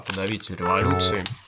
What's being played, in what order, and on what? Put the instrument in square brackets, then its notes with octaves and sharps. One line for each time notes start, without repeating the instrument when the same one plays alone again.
[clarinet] A4
[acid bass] F#2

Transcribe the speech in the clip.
подавитель революции.